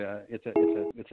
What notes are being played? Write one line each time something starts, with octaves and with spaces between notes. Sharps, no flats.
E4 G#4